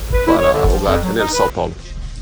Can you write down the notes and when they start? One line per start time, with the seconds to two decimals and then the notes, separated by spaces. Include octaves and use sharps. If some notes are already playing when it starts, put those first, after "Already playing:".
0.12 B4
0.27 E4
0.39 C#5
0.53 D3
0.70 F3
0.88 F2
1.03 F#3
1.19 D#4
1.34 B4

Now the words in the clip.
para jugar en el Sao Paulo.